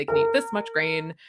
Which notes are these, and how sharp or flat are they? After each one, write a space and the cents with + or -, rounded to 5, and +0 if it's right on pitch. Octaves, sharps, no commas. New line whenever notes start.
A#4 -30